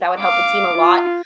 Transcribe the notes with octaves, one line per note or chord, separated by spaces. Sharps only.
F5 D6
F4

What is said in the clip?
that would help the team a lot